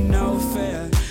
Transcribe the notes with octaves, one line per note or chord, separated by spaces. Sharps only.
E3 A#3 C4
C#3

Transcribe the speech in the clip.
No fair.